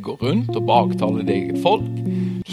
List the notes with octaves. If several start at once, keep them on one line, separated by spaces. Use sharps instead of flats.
A#2
F4
F#3
C#4
F4
C#4
A#2
F#3